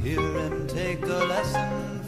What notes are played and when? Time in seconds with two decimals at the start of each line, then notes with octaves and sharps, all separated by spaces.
0.17 G4 C#6
0.35 C5
0.52 G4
0.69 C5
0.86 C5
1.03 G4
1.20 C5 C#6
1.37 C5 A#5
1.54 C5 G#5
1.71 C5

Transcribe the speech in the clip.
here and take a lesson